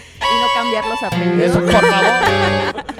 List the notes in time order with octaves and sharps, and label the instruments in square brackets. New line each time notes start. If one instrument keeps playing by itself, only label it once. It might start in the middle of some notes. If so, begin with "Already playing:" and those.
[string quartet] C#5 B5 C#6
A5
[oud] F3 [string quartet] F#3
[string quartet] D5 G6
[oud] G2 [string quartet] G4 G#4 C#5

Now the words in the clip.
y no cambiar los apellidos. Eso, por favor.